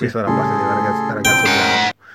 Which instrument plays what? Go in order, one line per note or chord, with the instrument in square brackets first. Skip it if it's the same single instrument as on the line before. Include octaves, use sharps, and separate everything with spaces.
[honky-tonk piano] A2 C#3 G3 [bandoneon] G#4 A4 C6
[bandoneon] D3 F3 C4 [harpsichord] G5
[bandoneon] G#3 C#4 A#4 [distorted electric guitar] C5 F#5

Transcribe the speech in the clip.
Questa è la parte del ragazzo, ragazzo bianco.